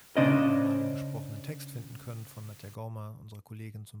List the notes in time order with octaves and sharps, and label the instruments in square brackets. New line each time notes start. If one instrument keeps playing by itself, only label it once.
[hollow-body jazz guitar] C#3 C#4 D4 C5 D5 D#5